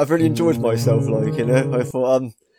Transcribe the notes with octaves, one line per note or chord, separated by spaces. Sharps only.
A#2
A#2
C#3
D#3
C#3